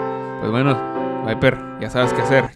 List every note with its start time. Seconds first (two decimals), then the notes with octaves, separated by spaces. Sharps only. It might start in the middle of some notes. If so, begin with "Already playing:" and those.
Already playing: C3 G3 C4 A4 C5
0.67 E4 G4
0.95 C3 F#3 C4
2.02 C3 F#3 B3 F#4 A4
2.19 G4 B4